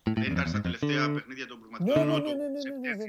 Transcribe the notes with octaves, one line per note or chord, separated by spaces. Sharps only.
A2
A2
G#2
E2
F2
E2
G#2
F2
D3
D3